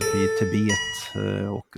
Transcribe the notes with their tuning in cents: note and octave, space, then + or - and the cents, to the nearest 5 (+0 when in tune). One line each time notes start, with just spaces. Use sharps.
A4 +10
B5 -35